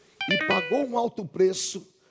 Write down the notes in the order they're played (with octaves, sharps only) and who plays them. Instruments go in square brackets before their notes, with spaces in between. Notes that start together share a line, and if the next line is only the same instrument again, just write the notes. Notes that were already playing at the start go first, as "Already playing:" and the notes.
[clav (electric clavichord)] G5
D5
D#4
B4